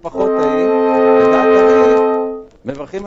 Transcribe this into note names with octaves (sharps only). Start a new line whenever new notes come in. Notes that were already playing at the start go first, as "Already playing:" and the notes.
C4 A4 D#5